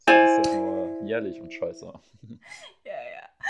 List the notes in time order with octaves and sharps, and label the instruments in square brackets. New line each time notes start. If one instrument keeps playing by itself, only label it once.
[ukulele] E4 C5 D5 G#5